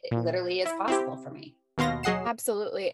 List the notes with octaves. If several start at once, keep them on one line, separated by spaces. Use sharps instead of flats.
A#2
E4
C4 E4 G4
D#2 B2 F5 C6 A#6
F#3 G#4 D#5 F#5 C7 E7